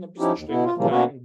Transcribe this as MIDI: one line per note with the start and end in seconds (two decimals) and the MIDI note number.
0.19 0.32 53
0.19 0.32 61
0.19 0.32 63
0.19 0.32 64
0.19 0.32 67
0.36 0.44 39
0.49 0.64 47
0.49 0.64 59
0.49 0.64 64
0.64 0.74 65
0.78 0.87 46
0.78 0.87 49
0.78 0.87 52
0.78 0.87 53
0.78 0.87 55
0.78 0.87 58
0.91 1.04 47
0.91 1.04 58
0.91 1.04 59
0.91 1.04 61
0.91 1.04 66
0.91 1.04 71